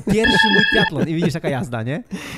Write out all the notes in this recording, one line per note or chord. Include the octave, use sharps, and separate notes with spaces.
A5 G#6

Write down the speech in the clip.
Pierwszy mój triatlon i widzisz jaka jazda, nie?